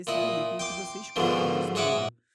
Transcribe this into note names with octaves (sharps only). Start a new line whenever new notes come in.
A#2 E4 D#5
G5 C6 D6
G#2 B2 D3 D#3 F3
G#2 C#5 D#5 E5 F#5 D6